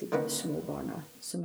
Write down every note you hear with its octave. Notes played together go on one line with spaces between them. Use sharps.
D3 D#3 A#3 C#4 B4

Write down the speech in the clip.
de små barna som